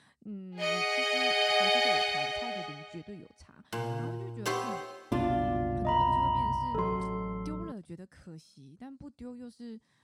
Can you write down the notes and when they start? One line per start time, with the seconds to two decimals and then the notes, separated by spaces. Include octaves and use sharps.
0.57 G#4 D#5 F#5
3.72 A#2
4.46 B3 G4 C5 C#5 E5 C6
5.12 F#1 C2 B2 D4 F4
5.85 D#5 A#5 B5
6.75 A1 F#3 A4 C6